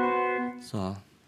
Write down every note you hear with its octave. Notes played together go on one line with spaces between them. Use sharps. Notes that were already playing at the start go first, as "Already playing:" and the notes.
Already playing: B3 F#4 C5